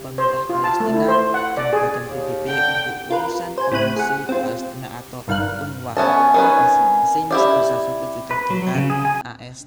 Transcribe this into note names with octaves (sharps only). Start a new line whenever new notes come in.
C5
F4
A5
A3
E4
C5
F#5
D5
G#4
D#2
D3 G5
F4 A#4 B4
C5 G#5
A2 C4 B5 F#6 D#7
G#4 F#5
C4 F4
G1 G2 D#3 F5 F#6
B3 C#4 A5
D#3 C#4 B4
E4 G4 D5
B4
F#3
F#3
C#3
G#4
G#5